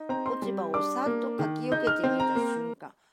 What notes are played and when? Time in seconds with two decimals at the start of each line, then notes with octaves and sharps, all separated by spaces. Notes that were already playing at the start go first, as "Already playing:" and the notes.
Already playing: D#4
0.09 C4 A#5
0.26 C6
0.42 G3
0.74 D4 D6
1.06 A#3
1.39 D#3
1.72 D#4 G6
1.87 F6
2.04 C4
2.20 A#5
2.35 A#3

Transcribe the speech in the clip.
落ち葉をさっとかきよけてみた瞬間、